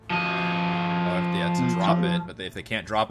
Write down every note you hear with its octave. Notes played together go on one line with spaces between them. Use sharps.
F3 D#5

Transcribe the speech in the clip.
Oh, if they had to No, drop cover- it, but they, if they can't drop